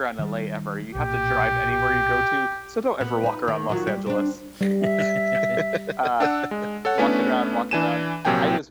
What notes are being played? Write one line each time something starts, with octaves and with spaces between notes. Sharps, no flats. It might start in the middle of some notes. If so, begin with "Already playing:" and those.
D#3 G3
B1 A#2 G4
G4
A#2 B3
D#4 B4
D#3 A#3
D#3 F#3 F4
G3
C4 D4
G3
E5
D4 F#5 E6
G#3
A4 C#5 F#5
A3 B3 C#4 D4 E4 B4
E3 D4 G#5 D#7 E7
A#1 C3 F#3 A#3 G5 G#5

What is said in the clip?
around LA ever. You have to drive anywhere you go to. So don't ever walk around Los Angeles. uh, walking around, walking around. I was